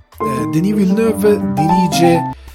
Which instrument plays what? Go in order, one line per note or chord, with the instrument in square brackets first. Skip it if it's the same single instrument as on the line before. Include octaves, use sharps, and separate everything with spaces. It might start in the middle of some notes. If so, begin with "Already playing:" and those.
[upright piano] A3 C6
D#3
D#3
A3
G3
G2
G2
G3
G3 G5
A5
G3
C3 F5
G5
C3 A5